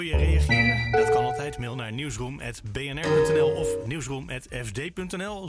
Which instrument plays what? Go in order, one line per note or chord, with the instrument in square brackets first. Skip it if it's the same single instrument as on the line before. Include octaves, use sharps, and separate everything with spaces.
[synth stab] D2
A#2 B6 D7
A4 F#5
[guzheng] F#2 D#3 G#4